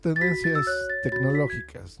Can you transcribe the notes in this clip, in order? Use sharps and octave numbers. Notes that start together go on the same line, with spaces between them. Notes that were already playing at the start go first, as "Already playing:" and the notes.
A6
F#4 B6
A6
E6
C#5 F#6
A6
F#4 A6
B6
G#6